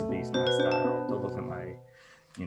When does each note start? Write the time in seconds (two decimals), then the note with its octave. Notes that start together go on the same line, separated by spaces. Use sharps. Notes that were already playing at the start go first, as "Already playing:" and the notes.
Already playing: A3
0.09 B2
0.34 B2 C5
0.47 B4
0.58 D4 C5
0.72 A5
0.84 B3
1.09 B2